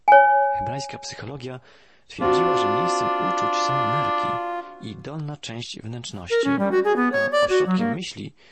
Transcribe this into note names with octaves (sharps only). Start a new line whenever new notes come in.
C#5 G#5
C4 D4 F4 F#4
A#4
C#4
G3
F#4
G#4
B3
C#5
D5
F#4
F#3
A#3